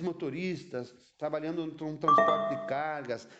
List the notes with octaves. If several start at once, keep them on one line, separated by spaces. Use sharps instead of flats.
D6
E5
D#6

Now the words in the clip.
motoristas trabalhando no transporte de cargas,